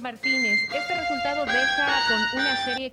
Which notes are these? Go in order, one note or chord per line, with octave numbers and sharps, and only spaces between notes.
C7
F5
G5 G#6
A#5 F#6
G5 A6